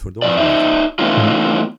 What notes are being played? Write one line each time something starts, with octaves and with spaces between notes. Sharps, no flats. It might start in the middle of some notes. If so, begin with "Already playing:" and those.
F2 D5
D#4 F#4 C5 D5 E5
E3 A3 B3 C#4 D#4 F4